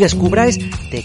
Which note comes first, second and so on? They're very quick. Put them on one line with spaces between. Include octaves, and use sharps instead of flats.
E2 F#3 G#2